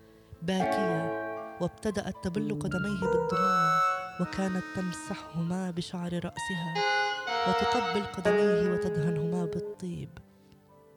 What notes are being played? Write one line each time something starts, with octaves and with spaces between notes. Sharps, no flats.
A2 A3 C#4 F#5 G5
D3
C#2 F6
A#4 B4
C#5 F#5 E6
D#4
A#5
G#4 C5 F#6
A#3 F#5 E6
G#3